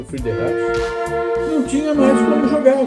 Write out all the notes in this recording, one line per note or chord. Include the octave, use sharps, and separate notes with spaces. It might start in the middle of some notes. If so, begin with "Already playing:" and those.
F4 A#4
A3 A#3 F#4 A4 D#5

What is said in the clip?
o Friedrich, não tinha mais como jogar, não,